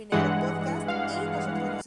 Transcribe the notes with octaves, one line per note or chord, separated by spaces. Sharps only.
G2 E3 G#3 F#5
F5